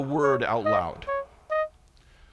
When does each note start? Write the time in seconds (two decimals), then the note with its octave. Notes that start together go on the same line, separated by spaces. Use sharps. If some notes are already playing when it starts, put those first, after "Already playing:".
0.23 C#5
0.65 D#5
1.08 C#5
1.50 D#5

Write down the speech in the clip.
word out loud.